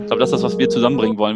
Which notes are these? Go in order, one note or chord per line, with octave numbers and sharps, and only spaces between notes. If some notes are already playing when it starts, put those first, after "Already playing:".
Already playing: G#3
A#3
F#3
G#3
A#3
B3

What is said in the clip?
ich glaube, das ist das, was wir zusammenbringen wollen.